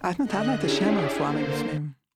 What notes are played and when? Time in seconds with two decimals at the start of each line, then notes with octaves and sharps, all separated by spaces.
0.23 D3 D#5 F#6
0.57 C#4 D4 E4 G4 G#4
1.20 D3 A#3 C5